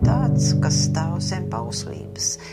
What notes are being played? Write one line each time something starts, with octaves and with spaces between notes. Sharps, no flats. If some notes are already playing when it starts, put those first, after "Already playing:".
G2 B2 D3